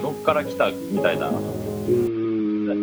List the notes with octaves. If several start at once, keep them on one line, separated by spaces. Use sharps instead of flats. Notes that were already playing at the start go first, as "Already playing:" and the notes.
Already playing: G#1 G#4
G#1
F#2
G#4
F#2 B4
C#4
E3
G#1 G#4 C#5
G#1
G#2
E1
G#3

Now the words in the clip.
どっから来たみたいな、うん。